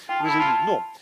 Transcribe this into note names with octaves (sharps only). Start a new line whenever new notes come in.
F4 G5
E4 A5
B5
F4 A5